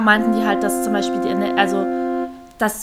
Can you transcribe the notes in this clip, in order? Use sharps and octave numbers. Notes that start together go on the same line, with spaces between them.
C4 F4